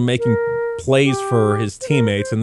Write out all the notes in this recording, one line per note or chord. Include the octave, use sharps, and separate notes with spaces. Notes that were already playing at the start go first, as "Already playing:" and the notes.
A#4
G4
C5
A#4
C5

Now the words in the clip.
making plays for his teammates, and